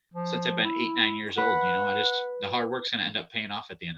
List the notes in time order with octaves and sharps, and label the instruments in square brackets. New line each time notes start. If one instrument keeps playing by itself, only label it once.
[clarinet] F3
E4
[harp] B4 [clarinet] F#5